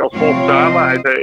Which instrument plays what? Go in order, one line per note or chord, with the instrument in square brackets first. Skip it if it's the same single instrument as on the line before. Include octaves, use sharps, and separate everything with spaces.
[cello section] C3 F3 C4 F4 C#5 F5
C5 D#5